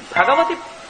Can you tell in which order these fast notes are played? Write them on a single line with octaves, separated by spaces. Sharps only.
F5 C#6 A#5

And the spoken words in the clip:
భగవతి